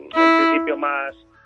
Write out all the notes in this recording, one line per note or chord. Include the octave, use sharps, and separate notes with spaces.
E4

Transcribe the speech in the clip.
en principio más